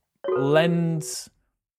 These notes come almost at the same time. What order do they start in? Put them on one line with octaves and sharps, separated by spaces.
C#5 F#4 A4 B4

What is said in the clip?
lends,